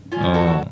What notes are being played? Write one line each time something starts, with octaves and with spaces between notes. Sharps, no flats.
C#4 F4
F3
F#4 A4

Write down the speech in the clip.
うん。